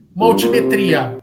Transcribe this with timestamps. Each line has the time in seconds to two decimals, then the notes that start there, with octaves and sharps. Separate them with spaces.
0.22 F2
0.32 G2
0.42 A#2
0.53 C3
0.63 C3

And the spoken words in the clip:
uma altimetria,